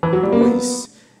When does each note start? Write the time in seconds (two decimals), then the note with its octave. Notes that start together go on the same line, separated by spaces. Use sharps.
0.03 E3
0.13 F#3
0.23 G3
0.32 A#3
0.41 B3